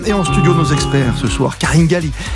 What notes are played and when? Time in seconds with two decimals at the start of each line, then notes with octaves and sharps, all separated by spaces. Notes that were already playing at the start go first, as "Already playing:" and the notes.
Already playing: F3
0.10 G4
0.26 C#2 C#3 F3 G4
0.73 C#2 C#3 F3 G#4
1.21 C#3 F3